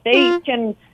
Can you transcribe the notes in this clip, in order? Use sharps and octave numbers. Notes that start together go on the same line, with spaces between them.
G4
F4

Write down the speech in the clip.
They can.